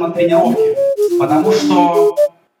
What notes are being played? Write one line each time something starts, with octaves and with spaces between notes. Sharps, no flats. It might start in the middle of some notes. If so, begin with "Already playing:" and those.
C5
E5
A#3
A4
C#5
G#4
F4
D#4
A4
D4
G#4
D5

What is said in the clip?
на тренировки. Потому что